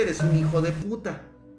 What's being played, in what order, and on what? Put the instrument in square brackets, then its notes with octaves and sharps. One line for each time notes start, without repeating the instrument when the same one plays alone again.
[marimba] D3 D#3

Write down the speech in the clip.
eres un hijo de puta.